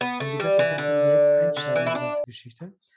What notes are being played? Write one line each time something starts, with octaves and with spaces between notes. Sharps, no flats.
B3
A3
G3
E3
D3
D3
E3
E4
D4